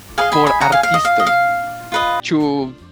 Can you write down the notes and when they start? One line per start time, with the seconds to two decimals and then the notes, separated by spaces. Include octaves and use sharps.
0.18 G#4 B4 D#5 F5 G#5
0.32 G#5 B5
0.47 G#5 B5
0.61 F#5 A#5
0.72 F5 G#5
0.83 F5
0.94 D#5
1.05 F5
1.20 D#5
1.27 F5
1.92 F4 B4 D#5